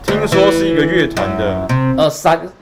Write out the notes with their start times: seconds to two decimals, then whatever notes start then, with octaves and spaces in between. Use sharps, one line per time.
0.08 D2
0.32 E3
1.17 F#2
1.69 C3